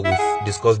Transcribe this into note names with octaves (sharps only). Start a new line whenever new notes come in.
E4
F#5
G#4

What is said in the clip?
we've discussed